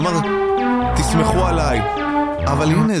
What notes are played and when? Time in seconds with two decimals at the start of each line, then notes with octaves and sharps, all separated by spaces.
0.01 G#3
0.23 G4
0.57 B3
0.82 B1
1.08 A3
1.28 B1
1.74 G#4
1.96 D4
2.38 E2
2.66 D#3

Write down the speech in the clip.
אמר, תסמכו עליי. אבל הנה,